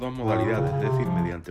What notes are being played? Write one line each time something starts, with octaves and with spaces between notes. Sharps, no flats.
A2
A#2
C#3
C#3
C3
F3